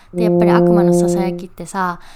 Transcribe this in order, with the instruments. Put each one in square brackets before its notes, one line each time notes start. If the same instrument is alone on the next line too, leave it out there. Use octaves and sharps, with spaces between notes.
[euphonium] F3